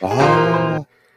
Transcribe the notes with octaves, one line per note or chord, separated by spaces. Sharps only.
G#4
A#2 F3 A#3 F4 G4
A#4
C5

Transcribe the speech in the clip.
あ